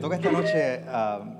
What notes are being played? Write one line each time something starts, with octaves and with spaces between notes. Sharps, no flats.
G4
D#4
G4
D#5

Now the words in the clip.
toca esta noche ah,